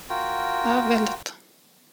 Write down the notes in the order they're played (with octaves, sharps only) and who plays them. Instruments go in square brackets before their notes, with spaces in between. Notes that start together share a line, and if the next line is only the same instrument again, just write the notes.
[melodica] F4 F#4 A#4 G5